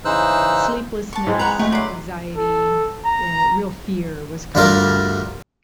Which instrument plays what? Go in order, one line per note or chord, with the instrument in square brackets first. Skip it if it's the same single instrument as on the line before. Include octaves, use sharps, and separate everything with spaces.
[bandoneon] C#3 E3 D#4 C5 E6 F#6
[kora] F#5 [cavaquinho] A5 C#6
[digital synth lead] G#2 [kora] E3 G#3 C4
[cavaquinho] B4 F#5 C#6 [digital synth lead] A#5
[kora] D3 G#3 [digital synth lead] A3 [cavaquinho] F#4
[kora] F#3 B4 C5 [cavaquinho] D5 C6
[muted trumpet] A4
A#5
[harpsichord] D2 G2 G3 F4 A#4 D5